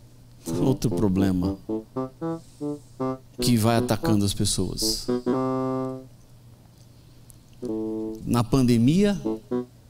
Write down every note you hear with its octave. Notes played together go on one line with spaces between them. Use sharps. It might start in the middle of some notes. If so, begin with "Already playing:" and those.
E2
F2
G2
F2
F2
G2
A2
C3
E3
D3
C3
B2
B2
E3
A2
B2
B2
C3
B2
A2
A2
B2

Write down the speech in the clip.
outro problema que vai atacando as pessoas. Na pandemia,